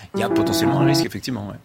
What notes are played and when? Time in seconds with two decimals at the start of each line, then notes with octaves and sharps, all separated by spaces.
0.14 G3
0.30 E3
0.46 E3
0.64 C#3
0.80 E3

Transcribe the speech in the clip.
il y a potentiellement un risque, effectivement.